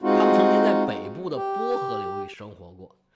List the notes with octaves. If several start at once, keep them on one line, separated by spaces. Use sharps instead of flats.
G#3 C4 D#4 F4 F#4
G4